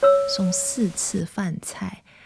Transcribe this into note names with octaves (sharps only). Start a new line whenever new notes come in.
C#5 E6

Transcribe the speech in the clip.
送四次饭菜。